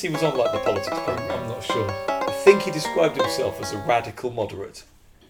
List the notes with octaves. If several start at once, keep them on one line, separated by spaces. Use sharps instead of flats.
E3 C#5
E5
C#5
E5
C4 C#5
E5
C#5
E3 E5
C#5
E5
C#5
G3
G3 C5
C#5
C#4 E5
C5
C#5
G3 C5
A#3
C5
E3 C#5
C#4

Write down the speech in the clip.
He was on like the politics I'm, program. I'm not sure. I think he described himself as a radical moderate.